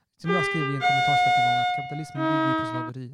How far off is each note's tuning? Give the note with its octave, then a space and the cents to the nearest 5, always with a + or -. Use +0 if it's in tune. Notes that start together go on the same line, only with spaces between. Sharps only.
G4 +25
F#5 -45
D#4 +40